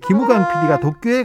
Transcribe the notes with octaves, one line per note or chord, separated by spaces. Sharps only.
B4
C#4
A#4
F4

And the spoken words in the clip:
김우강 PD가 도쿄에